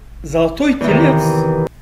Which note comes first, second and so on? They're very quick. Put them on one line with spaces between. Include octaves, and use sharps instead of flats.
E2 E3 D#3 C3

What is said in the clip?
золотой телец